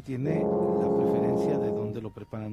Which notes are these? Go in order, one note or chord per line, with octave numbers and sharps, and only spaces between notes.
C#2 F#2 A2 F3 G#3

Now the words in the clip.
tiene la preferencia de dónde lo preparan